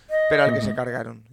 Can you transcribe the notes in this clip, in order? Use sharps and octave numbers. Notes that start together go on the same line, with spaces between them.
D#5